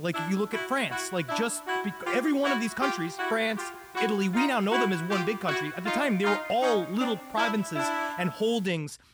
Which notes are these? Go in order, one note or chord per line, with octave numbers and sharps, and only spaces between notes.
D4 E4
E4 F#4
E4 F#4
D4 E4
E4 F#4
F4 G4
E4 F#4
F4 G4
E4 F#4
F4 G4
E4 F#4
D#4 F4
E4 F#4
F4 G4
E4 F#4
D#4 F4
D#4 F4
C#4 D#4
C4 D4
D4 E4
D4 E4